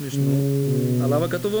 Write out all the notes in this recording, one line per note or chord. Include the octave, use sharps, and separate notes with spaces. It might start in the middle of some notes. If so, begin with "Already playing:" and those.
C#3
B2